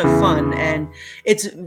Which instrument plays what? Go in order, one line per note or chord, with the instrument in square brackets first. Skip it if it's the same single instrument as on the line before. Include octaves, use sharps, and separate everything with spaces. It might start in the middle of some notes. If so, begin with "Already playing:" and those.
[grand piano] E2 C#3 E3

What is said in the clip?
of fun, and it's